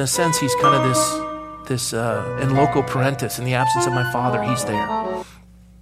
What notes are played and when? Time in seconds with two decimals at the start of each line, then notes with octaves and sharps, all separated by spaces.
0.14 B4
0.64 D#4 D6
2.10 B1 B4 D5
2.54 D#5 F5 F#5
3.59 A5
3.76 F4
3.92 F#6
4.13 B3
4.27 G#3
4.47 D5
4.61 G#2
4.73 A#5
4.88 A3
5.03 F#3